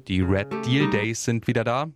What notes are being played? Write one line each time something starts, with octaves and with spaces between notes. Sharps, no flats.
C#3
A3 G4
G3 D#4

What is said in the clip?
Die Red Deal Days sind wieder da.